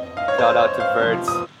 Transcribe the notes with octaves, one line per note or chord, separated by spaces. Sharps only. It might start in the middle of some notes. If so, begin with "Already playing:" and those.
Already playing: F2 C4 D#5
F5
C#5
C5
C#5
F5
C3 F3 C4
D#6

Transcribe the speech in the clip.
Shout out to Verts